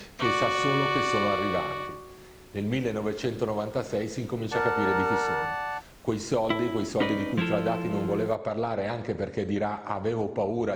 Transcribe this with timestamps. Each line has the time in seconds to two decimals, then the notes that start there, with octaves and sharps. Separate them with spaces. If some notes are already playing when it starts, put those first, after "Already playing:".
0.19 F#4 D5
4.52 A#4 D5 F#5 A5
6.50 E4
7.00 C#4 D#4 B4 D5 D#5
7.37 F3 E4 F4 A4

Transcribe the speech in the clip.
che sa solo che sono arrivati. Nel 1996 si incomincia a capire di chi sono. Quei soldi, quei soldi di cui Tradati non voleva parlare anche perché dirà avevo paura